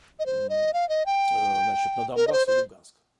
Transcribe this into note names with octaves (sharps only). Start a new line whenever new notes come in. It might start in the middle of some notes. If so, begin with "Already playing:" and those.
D#5
C5
D#5
F5
D#5
G5
A#4
D#5
C5
C5